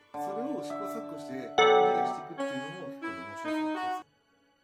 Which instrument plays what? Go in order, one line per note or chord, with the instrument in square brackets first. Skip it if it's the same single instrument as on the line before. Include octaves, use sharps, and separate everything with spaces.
[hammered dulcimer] D3
E5
[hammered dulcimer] B2 F#3 G4 [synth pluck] A4 F#5
[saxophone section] C#4
E4
D#4
F#4